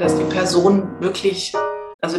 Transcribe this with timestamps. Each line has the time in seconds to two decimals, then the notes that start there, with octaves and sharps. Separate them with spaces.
0.03 F#2 B2 D#3 A#3
1.54 G#4 D5 D#5 A#5 D6 F#6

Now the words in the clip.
dass die Person wirklich, also